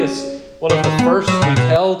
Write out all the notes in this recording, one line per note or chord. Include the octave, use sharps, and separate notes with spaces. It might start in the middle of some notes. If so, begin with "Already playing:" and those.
Already playing: C#4
D#3
D#3
B3
F#3
C#3
B2